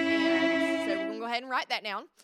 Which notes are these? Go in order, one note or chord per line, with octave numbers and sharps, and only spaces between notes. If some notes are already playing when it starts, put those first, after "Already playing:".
Already playing: C#4 E4